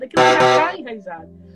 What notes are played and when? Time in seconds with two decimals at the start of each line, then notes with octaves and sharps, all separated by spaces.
0.17 B2
0.40 B2